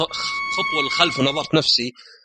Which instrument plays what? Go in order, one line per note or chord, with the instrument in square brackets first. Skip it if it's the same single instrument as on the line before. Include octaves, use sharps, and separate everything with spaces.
[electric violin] C#6 C#7